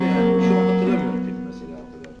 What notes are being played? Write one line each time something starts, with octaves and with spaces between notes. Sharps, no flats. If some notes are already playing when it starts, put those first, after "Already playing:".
Already playing: F#3 C4
A#3
F#3 A#3
B3